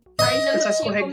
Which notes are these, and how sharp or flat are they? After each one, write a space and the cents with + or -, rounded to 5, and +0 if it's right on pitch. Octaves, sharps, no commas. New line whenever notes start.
D#5 +20